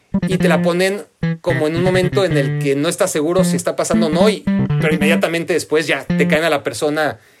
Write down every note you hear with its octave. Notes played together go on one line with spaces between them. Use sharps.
G3
F3
E3
F3
E3
C3
C3
D3
C3
D3
C3
D3
F3
A3
F3
G3
G3
C3
D3
E3
F3
G3
F3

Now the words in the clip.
y te la ponen como en un momento en el que no estás seguro si está pasando o no, y, pero inmediatamente después ya te caen a la persona